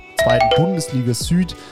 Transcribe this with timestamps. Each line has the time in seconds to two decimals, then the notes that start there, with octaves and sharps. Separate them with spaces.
0.19 E5
0.30 E5
0.41 G5
0.51 B4